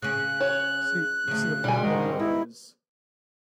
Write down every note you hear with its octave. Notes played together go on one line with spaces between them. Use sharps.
C#3 C#4 F#6
C#5
D2 C#3
B2 G3 G#5
G#2 D#3 G#3
D#4 E4